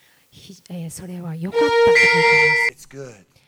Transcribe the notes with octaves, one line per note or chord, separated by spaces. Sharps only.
A#4
B6 C7 D7